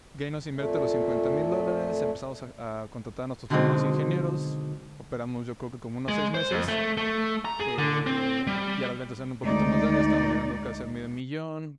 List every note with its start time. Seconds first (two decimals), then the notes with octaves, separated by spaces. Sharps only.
0.55 F2 A#2 A3
3.50 B2 D3 D#3 F#3 G#3 C4
6.08 G#3
6.34 C5
6.50 F2
6.68 A3
6.97 A3
7.45 A#5
7.60 G#4
7.78 D3
8.07 C4
8.47 G3
9.43 D2 G#3 D#4 D5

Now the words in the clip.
Gay nos invierte los 50 mil dólares, empezamos a, a contratar a nuestros primeros ingenieros, operamos yo creo que como unos seis meses, eh, y a las ventas eran un poquito más grandes, estábamos llegando casi al medio millón